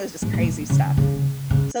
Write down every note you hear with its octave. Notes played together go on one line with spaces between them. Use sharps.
G#2
A#2
B2
C#3
C#3
C#3